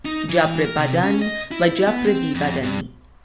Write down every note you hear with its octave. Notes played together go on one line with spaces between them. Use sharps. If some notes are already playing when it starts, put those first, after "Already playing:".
D#4
E3
A#4
C3
C#4
D#5
E4
B3
C4
F2
G2